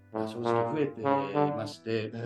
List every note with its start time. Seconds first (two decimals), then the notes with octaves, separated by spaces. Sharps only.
0.14 A2
0.44 A#2
1.04 C#3
1.34 D3